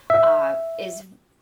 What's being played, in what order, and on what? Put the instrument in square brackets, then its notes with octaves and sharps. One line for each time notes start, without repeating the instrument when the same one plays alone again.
[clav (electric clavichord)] E5